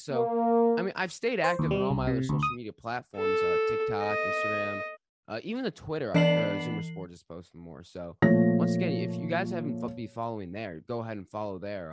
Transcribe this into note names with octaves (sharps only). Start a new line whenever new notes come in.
A#3
C5
D#2
G3
C2
C3
D2
D#6
A4
D#5
E3 B3 D4 C7 F#7
A#2 F3 A3 C#5 A#6